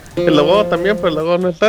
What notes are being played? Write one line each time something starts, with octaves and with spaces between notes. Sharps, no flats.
F3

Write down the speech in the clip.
El logo también, pero el logo no está.